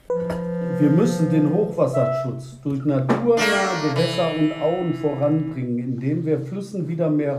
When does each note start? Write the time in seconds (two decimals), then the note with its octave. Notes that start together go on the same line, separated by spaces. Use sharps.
0.10 F3 B4
1.94 E5
3.37 A3 A#3 D4
3.96 E3